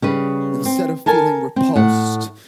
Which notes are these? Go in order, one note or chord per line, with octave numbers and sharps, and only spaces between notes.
C#3 G3 B4
C4
A4 A#4 G#5 A5
C4
A2 F#5